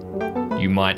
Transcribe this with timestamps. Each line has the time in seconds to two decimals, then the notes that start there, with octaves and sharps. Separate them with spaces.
0.13 G3
0.20 A3 G4 G5
0.35 B3 A4 A5
0.50 A3 B4 B5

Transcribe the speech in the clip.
You might